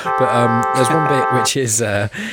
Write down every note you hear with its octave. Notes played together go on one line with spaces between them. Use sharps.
G4 A4 C5